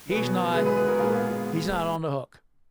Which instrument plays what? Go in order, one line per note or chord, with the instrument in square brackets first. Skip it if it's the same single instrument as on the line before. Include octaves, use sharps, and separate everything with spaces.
[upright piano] B2 F#3 B3 G#4 B4
D3 G#3 B3 G#4 B4
G#4 B4
G#4 B4
F#4 A#4
A#2 G#3 B3 F4 G#4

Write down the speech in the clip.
he's not he's not on the hook.